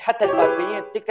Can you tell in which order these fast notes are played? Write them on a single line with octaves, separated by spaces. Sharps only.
G4 C#5 E4 G#4 B4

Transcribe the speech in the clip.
حتى البابليين بتلك